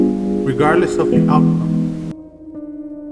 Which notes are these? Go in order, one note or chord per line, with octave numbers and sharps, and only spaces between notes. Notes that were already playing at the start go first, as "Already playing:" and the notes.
Already playing: G3 B3 D4 F4 G#4
E3 G#3 B3